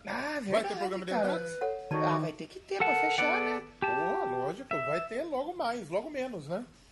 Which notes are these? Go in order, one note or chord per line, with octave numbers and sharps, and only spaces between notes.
B4
A4 C#5 F#5
D#3 D#4 F#4 D5 A5
D6
A4 A#4 F#5 A5
B3 A4 B4 D5 F#5
G4 A5
E5